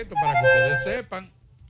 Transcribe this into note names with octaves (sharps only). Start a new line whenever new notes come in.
G#5
A5
F5
C5